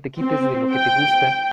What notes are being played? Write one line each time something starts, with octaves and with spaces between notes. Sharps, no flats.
C4
G5